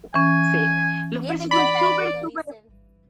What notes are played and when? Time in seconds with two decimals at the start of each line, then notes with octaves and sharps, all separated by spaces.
0.14 E3 C#4 G#5
1.51 D5 B5